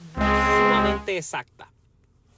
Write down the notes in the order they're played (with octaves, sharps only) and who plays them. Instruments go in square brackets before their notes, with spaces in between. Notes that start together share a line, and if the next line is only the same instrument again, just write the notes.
[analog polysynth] C#2 G#3 [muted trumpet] C4